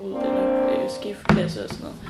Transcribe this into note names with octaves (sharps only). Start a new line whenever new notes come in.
A#3 C4 D4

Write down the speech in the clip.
ud eller øh, skifte klasse og sådan noget.